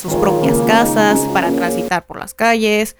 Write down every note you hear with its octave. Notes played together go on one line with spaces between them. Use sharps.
D#3 G#3 F4 C#5
C#3 A#3 F4 C#5
C#3 G#3 D#4
C#3 F3 C#4
A#3 C#4 F4 G#4 C#5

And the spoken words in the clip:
sus propias casas, para transitar por las calles.